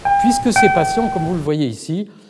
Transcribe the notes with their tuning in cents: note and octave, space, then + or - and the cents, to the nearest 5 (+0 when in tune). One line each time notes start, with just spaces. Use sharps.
G5 +35
G5 -30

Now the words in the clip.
puisque ces patients, comme vous le voyez ici,